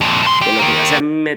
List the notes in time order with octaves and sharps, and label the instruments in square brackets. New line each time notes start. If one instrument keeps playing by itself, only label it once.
[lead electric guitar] F2 A#2
G2 C6
G2 G4
D#3 A#3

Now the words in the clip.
Y de lo que, o sea, me